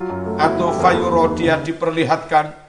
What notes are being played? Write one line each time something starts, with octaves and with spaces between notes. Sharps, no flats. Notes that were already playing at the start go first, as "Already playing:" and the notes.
Already playing: F#3 F4
F#2
A3
G1 E4 F#4
G1 E4
G4 A4
F2 G#4 A#4
D#2 A4 B4
D#2
D#3
C#3